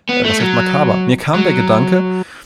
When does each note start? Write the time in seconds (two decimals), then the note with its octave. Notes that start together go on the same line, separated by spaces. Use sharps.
0.09 B3
0.25 A3
0.40 F#3
1.34 F#3